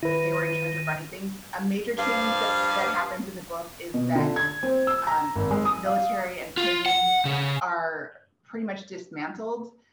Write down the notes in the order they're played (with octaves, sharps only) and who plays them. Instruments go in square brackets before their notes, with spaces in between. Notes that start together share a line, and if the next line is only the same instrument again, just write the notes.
[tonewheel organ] D#3 [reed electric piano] E4 B4
[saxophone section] G2 F3 F5
[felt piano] B2
D3
G#6
C4
E6
A#5
G#1
G#3
D#6
F5
[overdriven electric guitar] F4
F#5
C#3